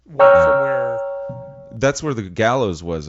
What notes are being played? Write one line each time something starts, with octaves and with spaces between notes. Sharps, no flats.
C#5 G5 A#5 C#6 E6 F6